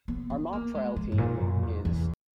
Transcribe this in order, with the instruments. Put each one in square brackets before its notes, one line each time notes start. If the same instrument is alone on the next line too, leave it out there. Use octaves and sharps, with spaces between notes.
[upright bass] B3
B3
A#3
G#3
G#3
G#2
A#2
F#2
E2
E2